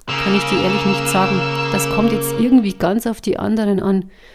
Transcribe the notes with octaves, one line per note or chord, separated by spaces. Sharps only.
C#3 A#3 E6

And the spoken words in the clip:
Kann ich dir ehrlich nicht sagen. Das kommt jetzt irgendwie ganz auf die anderen an.